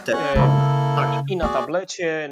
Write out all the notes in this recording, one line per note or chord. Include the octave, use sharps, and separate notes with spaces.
C#4 C#5 F#5
C#3 A#3 E4 A4
B3 F#4 G#4 D5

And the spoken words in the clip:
też e, można. Tak. I na tablecie,